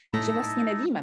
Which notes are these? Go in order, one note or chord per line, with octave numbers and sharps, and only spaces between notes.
A2 A3 D#4 E4 A5 A#6